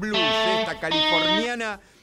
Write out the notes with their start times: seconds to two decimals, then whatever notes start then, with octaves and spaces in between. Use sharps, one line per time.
0.14 A3
0.91 D#4